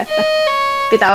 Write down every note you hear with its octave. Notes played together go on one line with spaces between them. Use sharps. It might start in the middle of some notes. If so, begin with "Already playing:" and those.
D#5
C#5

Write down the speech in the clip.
että pitää